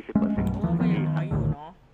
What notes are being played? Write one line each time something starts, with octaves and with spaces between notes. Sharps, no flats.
G#3 A3 C#4
B1 G2 B2 F#3
D#2 E3 F3
D#3 F3 B3
D#3
A#1 D#2 A2 D3